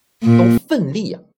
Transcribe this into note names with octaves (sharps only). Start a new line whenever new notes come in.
A#2